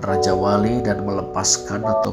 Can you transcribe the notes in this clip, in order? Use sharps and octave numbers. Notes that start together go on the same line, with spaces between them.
F#4 A4 D5 F#5
C#5 E5 A5 D6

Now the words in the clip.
Raja Wali dan melepaskan atau